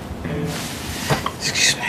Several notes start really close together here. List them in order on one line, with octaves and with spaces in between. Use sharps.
E2 A2 D3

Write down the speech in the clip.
Excuse me.